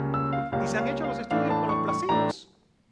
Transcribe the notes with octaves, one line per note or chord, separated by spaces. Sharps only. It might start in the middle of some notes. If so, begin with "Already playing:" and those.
Already playing: C#2 C#3 G3 A#3 C#4
E6
F5
C#2 C#3 G3 A#3 C#4 F5
F5
F5
A2 E3 A3 D4 F5
A5
C#6
C#6
A2 E3 A3 D4 A#5